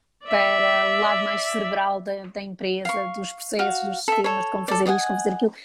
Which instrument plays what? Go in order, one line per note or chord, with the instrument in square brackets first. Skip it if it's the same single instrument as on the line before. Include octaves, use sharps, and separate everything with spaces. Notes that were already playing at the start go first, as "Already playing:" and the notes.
[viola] D5 E5
[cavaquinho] F5 C#6
F#4 F5
A4 E5
A4 C#5
A4 D5
D5 D#5 F#5 G#5